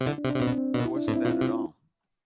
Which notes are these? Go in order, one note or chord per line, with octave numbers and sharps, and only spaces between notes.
C3
D3 E4
D4
C3
D4
C3
B2 C4
C4
B2 D4
E4
D4
A2 C4
E4
B2 F4
C3